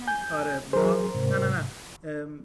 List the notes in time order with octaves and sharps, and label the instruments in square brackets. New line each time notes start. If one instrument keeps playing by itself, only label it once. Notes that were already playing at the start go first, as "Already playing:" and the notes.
[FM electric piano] G#5 G6
[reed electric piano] F#3 G#4 [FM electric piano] A#4 C5
[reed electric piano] G#2 C3